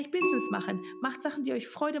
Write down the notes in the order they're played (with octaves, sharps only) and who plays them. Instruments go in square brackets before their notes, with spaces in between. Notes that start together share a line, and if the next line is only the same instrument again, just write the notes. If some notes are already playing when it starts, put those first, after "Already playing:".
[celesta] D#4 F#4 C#6 E7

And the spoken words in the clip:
ich Business machen. Macht Sachen, die euch Freude